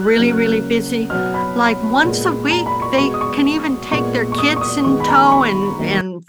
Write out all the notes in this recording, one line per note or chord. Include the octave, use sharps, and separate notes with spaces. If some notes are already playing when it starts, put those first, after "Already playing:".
Already playing: F#6
C#3 F#3 A#3
B2 F#3 B3 F6
B5
A#2 G#3 B3
A#5
B5
C#6
B2 G#3 B3 C#6
D#6
C#6
A#2 G#3 B3 C#6
C#6
D#6
C#6
D#6
D#3 G#3 B3 C#6
B5
A#5
C#6
D#3 F#3 A#3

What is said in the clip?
really really busy, like once a week they can even take their kids in tow and and